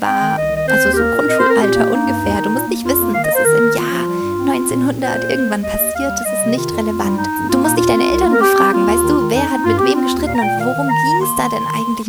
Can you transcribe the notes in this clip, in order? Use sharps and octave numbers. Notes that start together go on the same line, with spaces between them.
C4 G5
D#3
C2 D#5
D#3 D#5
C4 C5
D#2
G4
A#3 A#4
A#2
C4 D#5
C5
C4
A#4
A#2 G4
A#3
A#3 D#4
G2
D#2
D#3
A#2
A#3
F2 F4
A#3
D#3 F5
D#5
A#3
C5
D#3 A#4
D#3
A#3 F4
F3
G3
G2
C4
C4
A#2
C4
A#2 C5
A#3
C4
G3
D#2 D#5
D#2
D#2 F5
G3
G3 D#5
C3
D#3 F4
F2
F2
G3
G2 D#4
G2
A#3 F4
A#2 D#4
D#2 F4
C4
C2
A#3
A#4
C4 G4
C4
A#3 F4
D#2
D#3
D#3
F2 D#4
C4
G2 F4
C4 G4
C4 F4
D#2
A#2 F5
A#5
A#2 G5
D#3 F5
D#3
D#3 A#5
D#3
A#3 C6
D#3
D#3
D#3
D#3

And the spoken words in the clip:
war, also so Grundschulalter ungefähr, du musst nicht wissen, das ist im Jahr 1900 irgendwann passiert, das ist nicht relevant. Du musst nicht deine Eltern befragen, weißt du, wer hat mit wem gestritten und worum ging es da denn eigentlich